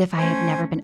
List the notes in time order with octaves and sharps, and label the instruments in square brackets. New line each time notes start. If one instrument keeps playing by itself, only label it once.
[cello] A3 C#4 [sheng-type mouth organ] C5 G#5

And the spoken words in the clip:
if I had never been